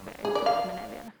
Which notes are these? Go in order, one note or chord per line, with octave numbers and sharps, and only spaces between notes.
G#4
D5
F5